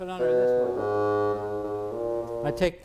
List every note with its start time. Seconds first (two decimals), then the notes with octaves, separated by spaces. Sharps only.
0.19 B2
0.65 F#2
0.77 G#2
1.34 G#2
1.64 G#2
1.92 A#2
2.22 A#2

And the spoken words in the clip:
it under this one, I take